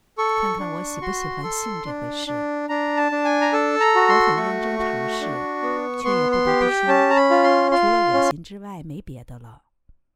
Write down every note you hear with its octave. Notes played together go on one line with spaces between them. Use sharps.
A4 C#6
D4
F#4 C6
A4
D4
D4
D4 A#5
A5
D4
G#5
A#5
A4 A5
A#5
F#4
C6
A3 C#6
F#4
D4
B3
B3 C6
C6
G4
G5
C#4 A5
A#5
B5
F4
C6
F4 C6
C#4